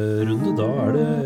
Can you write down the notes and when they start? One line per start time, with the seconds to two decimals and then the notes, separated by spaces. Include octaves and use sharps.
0.20 A2 E4
0.39 G#3 D#4
0.59 E3 E4
0.73 C#4
0.77 A2 C4
0.96 A2 A#3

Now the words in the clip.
runde, da er det